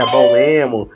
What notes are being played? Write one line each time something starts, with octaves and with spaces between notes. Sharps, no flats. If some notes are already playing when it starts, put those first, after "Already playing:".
C6
F#5
D5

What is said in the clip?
é bom mesmo?